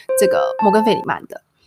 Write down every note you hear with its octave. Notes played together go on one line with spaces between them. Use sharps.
C5
A5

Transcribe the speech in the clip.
这个摩根费里曼的。